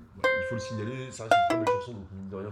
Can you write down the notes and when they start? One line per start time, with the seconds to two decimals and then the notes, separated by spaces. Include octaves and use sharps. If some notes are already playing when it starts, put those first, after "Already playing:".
0.24 C5
1.31 F5
1.50 E4
1.67 B4